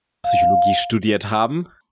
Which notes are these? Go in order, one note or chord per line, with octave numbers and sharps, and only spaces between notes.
F5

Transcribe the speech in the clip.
Psychologie studiert haben.